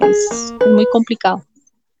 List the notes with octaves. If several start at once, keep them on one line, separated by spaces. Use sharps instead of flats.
G#4
A#3
B4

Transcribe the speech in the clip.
Es, es muy complicado.